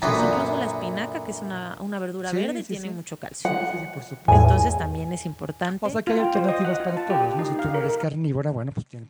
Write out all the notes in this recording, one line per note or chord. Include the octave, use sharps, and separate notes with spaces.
F#2 A#2 D3 E3 B3
F#5
E2 A2 G#5
F4
G5
C5
D#5
F#5
F4
A5
G4
D#4
F5
A#4
A#4